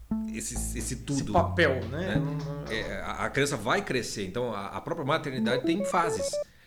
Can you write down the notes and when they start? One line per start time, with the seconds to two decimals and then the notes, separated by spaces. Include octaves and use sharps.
0.11 A3
0.56 A1
1.37 F#2
2.15 D#3 C#4
5.38 A3
5.51 B4
5.64 E4
5.80 C#5
5.92 D6
6.04 A4
6.19 C#5
6.33 D5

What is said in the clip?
esse, esse tudo. Esse papel, né? né? Não, não... É, a, a, criança vai crescer. Então a, a própria maternidade tem fases